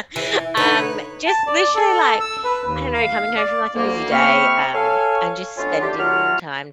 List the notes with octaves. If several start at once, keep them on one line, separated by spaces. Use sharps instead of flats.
E3
D3 D#4 B4 C#5
A5
D5
A4
E6
B4
D#2
F5
D5
D2 A#3
A3 C4 G4 B5 C#6 F6
A4 C#5 F5 G#5
F#3 A3 B3 C#4 D4 F4
A3 D4 G4
F#3 A3 F4 F6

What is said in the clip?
um, just literally like, I don't know, coming home from like a busy day, um, and just spending time